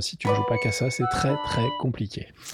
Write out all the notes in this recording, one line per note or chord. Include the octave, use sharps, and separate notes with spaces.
B3 B4 D5
C#7
F#5 E6
D4 B5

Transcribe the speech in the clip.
Si tu ne joues pas qu'à ça, c'est très très compliqué.